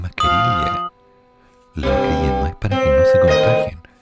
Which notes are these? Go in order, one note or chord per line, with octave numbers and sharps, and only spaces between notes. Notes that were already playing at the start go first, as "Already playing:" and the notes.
F3 F5 D#6 F#7
G2 C3
C4
A2 D#3 D#5